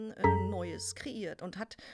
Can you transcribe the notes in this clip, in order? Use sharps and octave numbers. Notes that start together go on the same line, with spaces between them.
F#2 G#4 A4 A#5 B6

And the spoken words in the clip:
äh, Neues kreiert und hat,